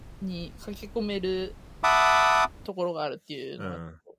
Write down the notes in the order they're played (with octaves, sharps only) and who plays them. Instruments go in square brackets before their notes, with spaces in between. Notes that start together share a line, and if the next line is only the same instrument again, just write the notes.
[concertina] E5 F#5 A5 B5 D6 D#6